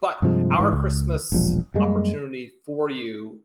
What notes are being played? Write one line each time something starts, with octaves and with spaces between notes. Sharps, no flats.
G2 C3 F3 G#3
G#2 E3
C#2
E1 A#1 F3 G3
F#2 G3 G#3 A#3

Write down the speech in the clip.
But our Christmas opportunity for you.